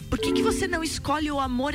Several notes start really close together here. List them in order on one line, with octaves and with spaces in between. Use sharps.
A4 C#4 F#4 B3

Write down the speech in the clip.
Por que que você não escolhe o amor?